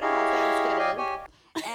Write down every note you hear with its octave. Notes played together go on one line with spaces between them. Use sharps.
E4 G4 G#4 C#5 D#5 F5
D5 D#5 F5 G5 G#5
G4 C#5 G#5